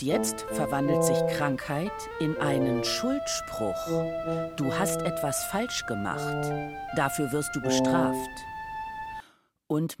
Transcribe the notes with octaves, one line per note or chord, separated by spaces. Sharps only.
A2 A4
A2 C5
E3
D5
A4
A#4
A#2 C5
D5
D5
E5
E3
E3
E3 E5
E5
F5
D3 F5
G5
F5
C3 A5